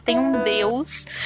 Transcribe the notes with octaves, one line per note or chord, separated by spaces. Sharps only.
E4
B3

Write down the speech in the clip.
tem um Deus